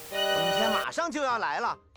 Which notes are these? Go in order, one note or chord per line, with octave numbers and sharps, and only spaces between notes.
G3 D#5 F#6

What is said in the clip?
冬天马上就要来了。”